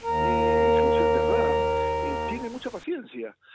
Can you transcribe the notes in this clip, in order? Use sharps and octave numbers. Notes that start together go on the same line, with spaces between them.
D#2 A#4